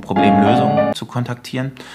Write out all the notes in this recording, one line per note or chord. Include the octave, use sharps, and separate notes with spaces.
A2 F3 G#3 C#4 F5 G#5
D5 F#5
D5